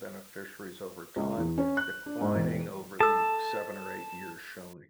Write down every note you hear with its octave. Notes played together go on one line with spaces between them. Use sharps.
C#2
E2
C#4
F#6
D4
G#2
E1
A4 A5 E6